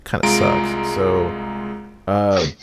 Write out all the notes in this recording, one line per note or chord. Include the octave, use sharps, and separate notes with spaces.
C2 G#3 F4 A#5 D7